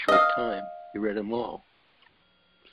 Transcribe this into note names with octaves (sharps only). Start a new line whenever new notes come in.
D#5 F5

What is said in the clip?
short time. He read them all.